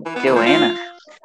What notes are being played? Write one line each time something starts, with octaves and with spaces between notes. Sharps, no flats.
E3
B3
E3
F3
F4